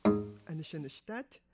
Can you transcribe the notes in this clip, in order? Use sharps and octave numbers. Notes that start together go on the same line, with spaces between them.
G#2